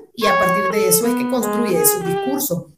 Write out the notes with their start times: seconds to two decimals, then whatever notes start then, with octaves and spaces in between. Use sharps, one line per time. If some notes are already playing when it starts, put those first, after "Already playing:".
0.23 C#5
0.73 A4
1.05 B3
1.41 G#3
1.73 G#4
2.04 G4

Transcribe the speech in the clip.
y a partir de eso es que construye su discurso.